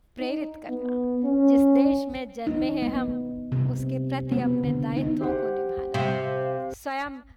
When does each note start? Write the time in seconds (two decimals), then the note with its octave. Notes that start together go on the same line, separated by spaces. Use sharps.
0.20 D#4
0.69 B3
1.24 C#4
2.47 D#4
2.82 B3
3.52 C3
4.32 B3
4.63 D3
4.97 D#4
5.21 G4 C5 F#5
5.94 C3 F5